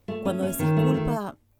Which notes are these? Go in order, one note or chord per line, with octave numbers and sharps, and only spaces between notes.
A3
C#4
C#4
D#3
A3
D#3